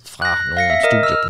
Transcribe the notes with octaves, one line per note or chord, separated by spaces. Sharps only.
F#6 A#6
F5 A#6 C#7
E5
A#4 D#5
E6 F6